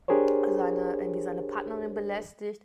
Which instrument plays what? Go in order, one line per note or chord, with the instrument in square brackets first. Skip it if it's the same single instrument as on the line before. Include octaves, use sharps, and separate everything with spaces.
[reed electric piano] D4 G4 G#4 A#4 C5 C#5